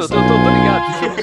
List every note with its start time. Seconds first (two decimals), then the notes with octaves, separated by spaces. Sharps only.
0.11 B1 F4 G#5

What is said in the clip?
isso, eu, tô, eu tô ligado. Tipo, eu não